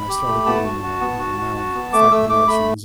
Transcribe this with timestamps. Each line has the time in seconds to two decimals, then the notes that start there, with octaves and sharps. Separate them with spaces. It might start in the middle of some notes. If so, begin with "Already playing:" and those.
Already playing: B5
0.09 G4
0.27 A3
0.46 B3 A5
0.64 F#4
0.83 F#4
1.01 B3
1.19 F#4
1.38 F#4
1.57 F#4
1.74 B3
1.93 A3 D6
2.11 A3 E6
2.29 A3 D6
2.48 A3 B5